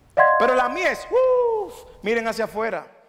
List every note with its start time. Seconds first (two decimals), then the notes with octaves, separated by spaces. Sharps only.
0.17 D5 D#5 F5 F#5 C6 G#6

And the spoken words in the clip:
Pero la mies, uff, miren hacia afuera,